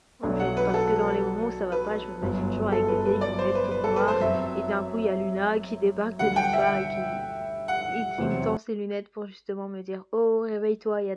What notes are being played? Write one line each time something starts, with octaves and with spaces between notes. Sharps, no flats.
B1 B2 F#3 A3 D4
F#5
B4
A4
B4
G1 F#2 F#3
A4
B4
B4
D5
C5
B4
B4
A4
B4
C5
F#2 F#3 C4 E5
D2 D3 G3 F#5
G5
E5
F#5
E2 C3 F#3 C4